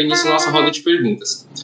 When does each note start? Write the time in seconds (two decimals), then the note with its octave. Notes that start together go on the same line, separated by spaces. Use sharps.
0.10 F4
0.24 E4
0.38 F4
0.52 E4